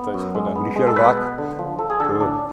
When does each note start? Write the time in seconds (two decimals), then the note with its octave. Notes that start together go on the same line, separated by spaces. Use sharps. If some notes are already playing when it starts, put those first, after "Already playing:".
Already playing: B3
0.14 F#2
0.35 G#3
0.56 B3
0.76 G#3
0.87 A4
0.96 B2 B4
1.17 B3
1.38 D3
1.59 F3
1.79 F3 A4
1.90 G#4
2.00 D3 A4
2.20 A2 D4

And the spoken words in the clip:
to je škoda. a když jel vlak, to